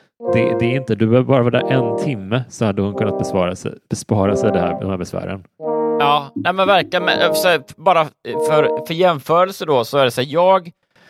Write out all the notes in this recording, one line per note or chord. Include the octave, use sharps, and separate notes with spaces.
A#3 F4 C5
D#3 G3 A#3 F4
C3 D#3 G3 C4
C3 G3 C4 G4
D#3 A#3 D#4
F3 G#3 D#4 A#4
A#3 D#4 A#4